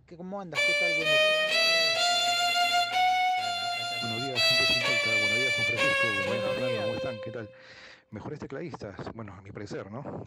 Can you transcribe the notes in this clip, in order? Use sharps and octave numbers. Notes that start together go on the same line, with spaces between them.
D5
D#5
E5
F5
F#5
F5
E5
D5
C#5
C5